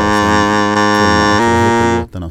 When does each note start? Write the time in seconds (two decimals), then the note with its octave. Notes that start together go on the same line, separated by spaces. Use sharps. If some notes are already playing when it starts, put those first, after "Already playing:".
Already playing: G#2
0.76 G#2
1.39 A#2